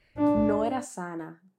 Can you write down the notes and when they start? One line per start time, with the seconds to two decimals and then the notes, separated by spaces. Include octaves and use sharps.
0.18 D4